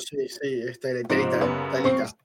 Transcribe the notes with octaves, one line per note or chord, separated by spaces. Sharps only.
G#2 C3 F3 D7 E7
F#2 C#3 B3 B4
F3 C4 C5 C#6 C7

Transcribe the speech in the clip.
sí, sí, está telita, ¿eh? Telita.